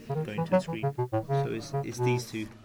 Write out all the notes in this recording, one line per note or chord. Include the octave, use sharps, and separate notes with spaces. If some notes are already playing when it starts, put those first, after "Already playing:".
C#3
D#3
E3
F#3
E3
C#3
B2
A2
C#3
C#3
B2